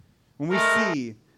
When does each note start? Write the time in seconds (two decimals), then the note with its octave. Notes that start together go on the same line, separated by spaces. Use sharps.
0.51 G#3 A3 A#4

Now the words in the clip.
When we see